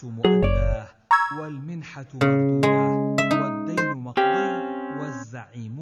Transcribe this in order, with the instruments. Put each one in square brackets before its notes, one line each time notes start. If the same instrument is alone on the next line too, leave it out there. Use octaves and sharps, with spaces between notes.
[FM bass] F#3 [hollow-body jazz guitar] G#4
[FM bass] F#1 [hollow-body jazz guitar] C#5 D5
[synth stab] A#5 C#6 E6 G#6
[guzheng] C#3
G#3
E5
D#4
C5
[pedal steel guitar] C4 C#4 F5 [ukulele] G4